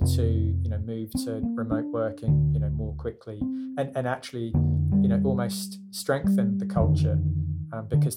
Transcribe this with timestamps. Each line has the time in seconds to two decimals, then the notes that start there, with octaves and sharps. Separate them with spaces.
0.01 F2 C3 C4
1.15 C4
1.43 A#3
1.71 D4
2.28 D2 D3
3.41 C4
4.54 F2 D3 A#3
4.92 G3
6.24 G3
6.77 F3
6.81 F2 D3 D#3
7.93 D3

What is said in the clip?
to you know move to remote working you know more quickly and and actually you know almost strengthened the culture um, because